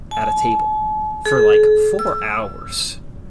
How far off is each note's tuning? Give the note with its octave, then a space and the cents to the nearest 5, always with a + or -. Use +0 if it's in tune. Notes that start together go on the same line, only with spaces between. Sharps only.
A5 -45
G#4 +45
E6 +30